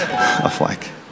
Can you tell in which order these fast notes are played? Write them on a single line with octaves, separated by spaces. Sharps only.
F#5 G#5 E6 G6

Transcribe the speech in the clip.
of like,